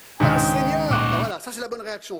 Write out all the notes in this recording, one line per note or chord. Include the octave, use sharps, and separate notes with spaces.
C#2 G#2 D#3 D4 D#4 G5
A#2 D#4 F#4 D6 F#6